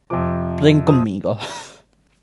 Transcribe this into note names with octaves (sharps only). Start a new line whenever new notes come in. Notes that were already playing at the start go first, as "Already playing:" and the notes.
F2 C3 F3 D6
F3 D#6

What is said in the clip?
ven conmigo.